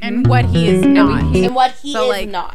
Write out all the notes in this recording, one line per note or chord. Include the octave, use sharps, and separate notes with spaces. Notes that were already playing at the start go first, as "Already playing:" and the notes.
A#2
F2
E3
F#3
C#4
E1
D#2
F#3